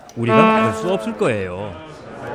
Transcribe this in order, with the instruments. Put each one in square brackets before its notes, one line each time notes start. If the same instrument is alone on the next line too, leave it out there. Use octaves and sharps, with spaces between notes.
[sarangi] A3